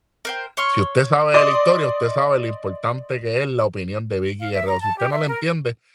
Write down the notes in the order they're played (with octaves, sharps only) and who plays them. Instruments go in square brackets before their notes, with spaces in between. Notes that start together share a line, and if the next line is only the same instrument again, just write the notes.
[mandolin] A#4 C5 G5
C#5 C6 C#6 F6
[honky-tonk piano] D5 D#5 C6 D#6
[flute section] F5
E5
A#5
A5
G4
E5
A#4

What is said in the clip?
Si usted sabe de la historia, usted sabe lo importante que es la opinión de Vicky Guerrero. Si usted no lo entiende,